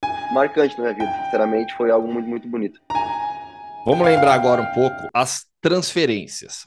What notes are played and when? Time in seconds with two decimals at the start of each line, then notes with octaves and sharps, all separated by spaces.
0.03 G#5
1.00 G5
2.90 A#5
2.95 G#5
3.92 G5
4.04 F5
4.17 F5
4.29 G5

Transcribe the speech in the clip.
marcante na minha vida. Sinceramente, foi algo muito, muito bonito. Vamos lembrar agora um pouco as transferências.